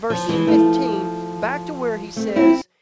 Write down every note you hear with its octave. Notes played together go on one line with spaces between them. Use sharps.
F3
E3 G#3
F3 A3
A3 C4
C4 E4